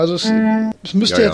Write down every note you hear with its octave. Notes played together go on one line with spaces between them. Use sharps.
A3